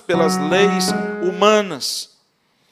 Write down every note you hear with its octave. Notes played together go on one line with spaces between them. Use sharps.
F#3
F#3
G#3